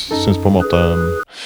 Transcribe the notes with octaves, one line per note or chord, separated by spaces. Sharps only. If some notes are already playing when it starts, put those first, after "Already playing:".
F#2 D#4 A4
G#4 B4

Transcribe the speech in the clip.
syns, på en måte